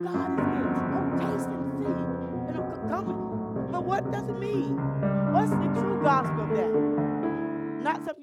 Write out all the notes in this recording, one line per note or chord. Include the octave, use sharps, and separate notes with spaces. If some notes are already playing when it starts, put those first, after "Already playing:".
Already playing: F3
F#2
G1
F2
C#3
F2
F2
C#3
F2
B3
B2
B1
A2
F#3
A2
C2
B2
C2
A#3
C#3
C#2
G3
G2
G1
A#3
D#3
D#2
A3
D3
D2
E4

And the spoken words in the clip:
God is good. Oh, taste and see. You know, come. But what does it mean? What's the true gospel of that? Right. Not something